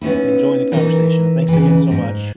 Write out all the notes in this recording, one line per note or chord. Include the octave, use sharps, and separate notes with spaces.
B3 C#4 D#4 E4
E3 D#4 A#4
C#3 E3
G#2